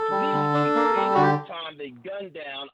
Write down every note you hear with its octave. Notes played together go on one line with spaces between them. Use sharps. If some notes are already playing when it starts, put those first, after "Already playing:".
Already playing: A4
G3
D3
D4
A#3
G3
D3 F#4
G4